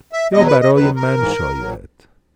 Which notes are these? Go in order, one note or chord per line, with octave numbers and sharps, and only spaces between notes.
E5
E2 B2 F#3 D#5
B4
D#5
D#2 D#3 F#3 B4
A#4
G#2 E3
A#2 F#3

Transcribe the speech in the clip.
یا برای من شاید.